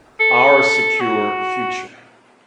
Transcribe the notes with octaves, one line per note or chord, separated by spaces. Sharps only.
A4
F#4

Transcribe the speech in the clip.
our secure future.